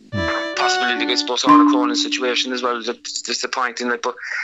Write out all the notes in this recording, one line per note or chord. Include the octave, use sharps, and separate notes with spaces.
E4 D5
F#4 F#5
D4
D4 C6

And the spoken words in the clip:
hmm. possibility to get supposed all the Cronin situation as well. That's disappointing. Like, but